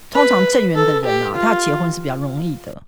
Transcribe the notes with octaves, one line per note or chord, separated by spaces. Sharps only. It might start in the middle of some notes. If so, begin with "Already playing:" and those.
B4
A4
G4
F4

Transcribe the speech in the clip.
通常正缘的人啊，他要结婚是比较容易的。